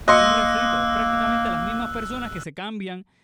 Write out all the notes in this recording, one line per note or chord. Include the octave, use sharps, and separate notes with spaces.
A#3 D#5 C6 E6 F#6 C#7